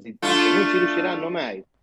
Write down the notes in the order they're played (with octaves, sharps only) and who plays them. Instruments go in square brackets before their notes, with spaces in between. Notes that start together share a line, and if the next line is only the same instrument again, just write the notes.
[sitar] A3 D4 F4